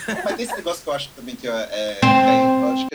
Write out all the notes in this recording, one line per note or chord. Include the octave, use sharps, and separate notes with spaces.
C4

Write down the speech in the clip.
Mas tem esse negócio que eu acho também que, é, que aí, eu acho que